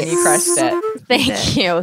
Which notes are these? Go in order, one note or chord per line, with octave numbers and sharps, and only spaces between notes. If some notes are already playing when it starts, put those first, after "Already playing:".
F4
F4
E4
F4
A4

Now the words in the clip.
And you crushed it. Thank you.